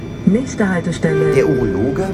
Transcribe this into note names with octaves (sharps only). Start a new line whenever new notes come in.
G4